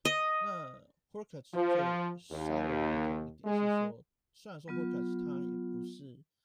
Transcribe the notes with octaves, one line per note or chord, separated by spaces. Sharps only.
D#5
F3
D#2
G#3
F#3 B3 F4